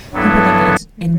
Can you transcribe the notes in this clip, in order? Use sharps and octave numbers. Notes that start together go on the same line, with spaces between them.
G2 F#3 B3 E4 A4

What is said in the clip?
people think it's in mm-hmm.